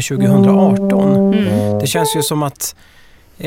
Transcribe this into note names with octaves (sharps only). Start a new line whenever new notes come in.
G3
G3
G#2
A4